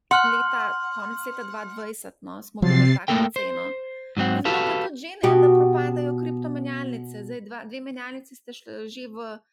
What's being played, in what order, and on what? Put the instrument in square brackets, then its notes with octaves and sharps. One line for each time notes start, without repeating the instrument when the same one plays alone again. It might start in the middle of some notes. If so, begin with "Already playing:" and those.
[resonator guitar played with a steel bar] F#5 [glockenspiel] C6 F6 F#7
[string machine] C3 A6 C7 [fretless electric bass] F3 F#3
[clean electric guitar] A3 A#3 A4 A#4 G5
C5
G#2 F#3 C4 F#5
F#4 G4 A4 B4 F5
[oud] B2 F#4 G4